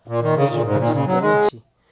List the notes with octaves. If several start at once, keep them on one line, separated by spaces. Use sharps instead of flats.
A#2
D#3
C#3
A#2
G#2
C#3
A#2
D#3
C#3
F#3
G#3